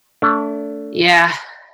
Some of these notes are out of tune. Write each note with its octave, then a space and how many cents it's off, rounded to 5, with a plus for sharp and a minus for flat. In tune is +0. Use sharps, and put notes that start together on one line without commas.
A3 +10 D4 -35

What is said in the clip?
Yeah.